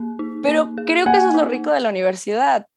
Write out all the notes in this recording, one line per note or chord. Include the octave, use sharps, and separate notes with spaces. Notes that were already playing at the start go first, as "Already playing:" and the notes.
Already playing: A#3 G#4
D#4
A#3
G#4
A#3 F#5 G#5
D#4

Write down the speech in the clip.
Pero creo que eso es lo rico de la universidad.